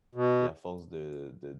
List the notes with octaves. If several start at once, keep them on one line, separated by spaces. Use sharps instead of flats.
B2